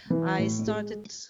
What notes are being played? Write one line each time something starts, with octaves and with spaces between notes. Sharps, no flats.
E3
A2
G#3